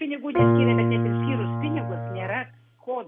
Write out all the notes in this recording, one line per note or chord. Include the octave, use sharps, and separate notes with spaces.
A#2 F4